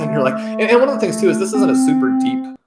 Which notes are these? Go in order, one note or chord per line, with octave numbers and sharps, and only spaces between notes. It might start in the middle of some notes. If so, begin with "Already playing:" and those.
Already playing: A3
C4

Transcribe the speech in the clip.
And you're like, and, and one of the things too is this isn't a super deep